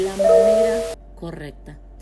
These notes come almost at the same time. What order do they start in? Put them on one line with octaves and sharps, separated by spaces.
D5 E5 A#4